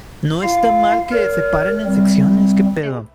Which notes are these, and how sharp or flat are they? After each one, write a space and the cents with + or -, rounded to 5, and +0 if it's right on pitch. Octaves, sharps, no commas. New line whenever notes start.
F4 -40 F5 +0
A#4 +0 C#5 +45
G3 +0 C4 +0